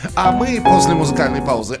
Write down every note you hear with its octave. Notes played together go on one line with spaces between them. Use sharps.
E2 F#5
C#3 F#3 G#5
E2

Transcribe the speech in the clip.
А мы после музыкальной паузы